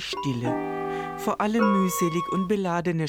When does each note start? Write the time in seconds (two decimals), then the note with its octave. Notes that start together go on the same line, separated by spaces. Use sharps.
0.13 G4 B5
0.45 E3 B3 D4 E4 G4 D#5
1.59 A#4 C5 B5 C#6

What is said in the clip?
Stille. Vor allem mühselig und beladene